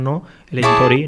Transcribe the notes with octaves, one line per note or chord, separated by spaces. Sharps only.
E4 G#4 C#5 A5 D6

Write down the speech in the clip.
¿no? El story,